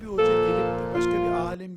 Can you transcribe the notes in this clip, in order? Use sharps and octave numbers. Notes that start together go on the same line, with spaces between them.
A#2 F3 A#3 A4
A#2 F3 A#3 F4